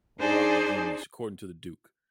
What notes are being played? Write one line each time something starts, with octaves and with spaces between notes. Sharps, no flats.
D4 D#4 G#4 C5 D5 G#5